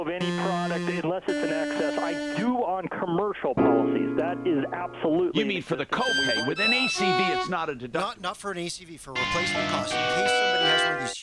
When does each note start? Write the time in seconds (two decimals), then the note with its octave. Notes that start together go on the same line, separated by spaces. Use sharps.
0.21 F3
1.28 D4
3.57 B2 C#4 E4 F4 G#4 A4
6.02 G6
6.58 E6
6.96 F#4
9.16 G2 F4 C6
9.54 D4 D#4 D5 E5
9.91 B3 F#4 G4 F#5
10.26 E4 B5
10.59 F4 G4